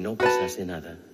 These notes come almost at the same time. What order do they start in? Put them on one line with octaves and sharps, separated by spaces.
F#4 B4 A5